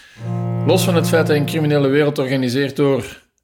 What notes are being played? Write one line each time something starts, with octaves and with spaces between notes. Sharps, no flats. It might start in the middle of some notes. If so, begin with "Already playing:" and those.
A#2 F3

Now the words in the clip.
Los van het feit dat je een criminele wereld organiseert door